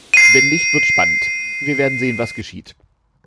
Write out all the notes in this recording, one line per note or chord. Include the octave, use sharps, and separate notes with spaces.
C7 D#7